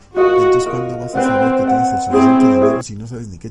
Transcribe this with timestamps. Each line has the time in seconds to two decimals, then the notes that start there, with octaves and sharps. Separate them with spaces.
0.16 F4 F#4 A#4 D#5
0.66 F4 A#4 D#5
1.14 C4 B4 D5 F#5
1.64 B4 D5 F#5
2.12 C4 E4 G#4 C#5
2.61 E4 G#4 C#5